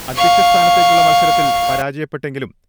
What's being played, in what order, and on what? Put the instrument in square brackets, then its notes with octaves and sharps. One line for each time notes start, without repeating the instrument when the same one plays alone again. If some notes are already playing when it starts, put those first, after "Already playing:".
[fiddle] F5 C#6